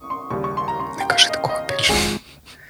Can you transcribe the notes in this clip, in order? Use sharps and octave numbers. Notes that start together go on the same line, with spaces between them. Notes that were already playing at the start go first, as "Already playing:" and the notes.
Already playing: C#6 D#6
C6
D#2 C#3 G3 C#6
C#6
C6
A#5
C6
G5
F5
D#5
D#5
C#5
G#1 G#2 F3 G#4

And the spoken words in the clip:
Не кажи такого більше.